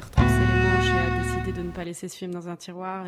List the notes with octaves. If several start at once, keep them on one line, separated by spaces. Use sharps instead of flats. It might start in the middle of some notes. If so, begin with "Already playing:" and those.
C#2 A2 B3 F#4